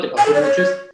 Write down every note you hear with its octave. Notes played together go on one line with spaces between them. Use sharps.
G#5
A4
D5
C#5